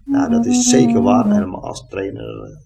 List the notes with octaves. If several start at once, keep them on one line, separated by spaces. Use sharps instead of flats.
C#4
A#3
B3
B3
A#3
B3
G#3